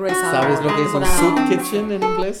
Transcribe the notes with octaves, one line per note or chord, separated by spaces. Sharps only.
F#4
A#2
G#3
F#3
D4
C4
F#3
A4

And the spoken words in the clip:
Race ¿Sabes ahora, lo que es un soup 11. kitchen en inglés?